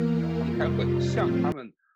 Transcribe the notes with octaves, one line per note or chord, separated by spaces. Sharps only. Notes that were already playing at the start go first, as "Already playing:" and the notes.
Already playing: E2 E3 A#3 A#4
F2 C3 G3 F4
A2 F3 A3 C4 F4